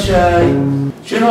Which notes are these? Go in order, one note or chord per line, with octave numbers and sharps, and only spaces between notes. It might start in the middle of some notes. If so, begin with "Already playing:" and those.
A#2
F2
G#2
C#3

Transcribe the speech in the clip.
شيء؟ شنو